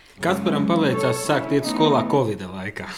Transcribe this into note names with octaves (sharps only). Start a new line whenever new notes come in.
F#2 C#3 G#3 C#4
A4 C#5
C#4 E4
A2 E3 B3 D#4